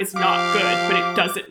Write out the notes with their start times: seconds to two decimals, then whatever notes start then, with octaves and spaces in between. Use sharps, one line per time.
0.16 F3 G4 F5 D6